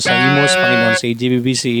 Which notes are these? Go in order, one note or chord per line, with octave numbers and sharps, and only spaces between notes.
C#5 F#5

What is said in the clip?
sa IMOS, Panginoon, sa AGBBC